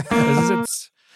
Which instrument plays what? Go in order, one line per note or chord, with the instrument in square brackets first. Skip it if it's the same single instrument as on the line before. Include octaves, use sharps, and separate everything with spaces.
[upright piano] A#3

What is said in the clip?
Es ist jetzt,